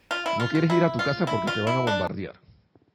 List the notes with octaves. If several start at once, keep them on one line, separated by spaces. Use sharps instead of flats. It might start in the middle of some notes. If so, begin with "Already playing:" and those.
F4
E4
F4
F4
E4
F4
E4
F4
E4
D4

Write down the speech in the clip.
no quieres ir a tu casa porque te van a bombardear.